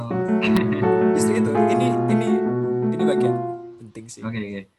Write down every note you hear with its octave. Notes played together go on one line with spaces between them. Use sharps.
F#3 F#4
A3
A2
A2
F#3 F#4 A4
A3
A2
A2
A3 F4 G#4
B2
B2
A3
A3 F#4
B2
B2
A3
A3 F#4
B2
F4